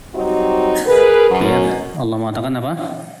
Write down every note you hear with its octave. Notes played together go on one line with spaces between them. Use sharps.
F#3 G3 C4 D#4 F#4
G#4 A#4 B4
F#2 F#3